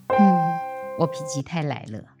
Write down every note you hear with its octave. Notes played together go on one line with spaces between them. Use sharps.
C5 G5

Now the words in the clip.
嗯。我否极泰来了，